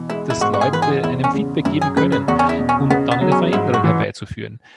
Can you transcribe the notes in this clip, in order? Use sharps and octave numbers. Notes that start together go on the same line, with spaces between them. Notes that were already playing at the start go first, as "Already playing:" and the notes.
Already playing: B2 E3
G#3 E4
E4
G#2 F#4
F#4
G#4
E3 B4
G#4
E2 E4
C#4
C#3
F#2 E4
G#4
C#3 B4
B4
E2 F#4
C#4
E4
B2
C#4
C#3 B3
B3
F#3
C#4
G#2 E4
F#4
E3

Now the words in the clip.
dass Leute einem Feedback geben können und dann eine Veränderung herbeizuführen.